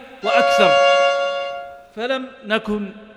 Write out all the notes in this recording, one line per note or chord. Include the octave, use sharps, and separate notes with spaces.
C#5 F5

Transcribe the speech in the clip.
وأكثر. فلم نكن